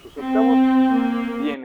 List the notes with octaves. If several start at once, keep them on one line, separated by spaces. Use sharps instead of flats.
C4
A#3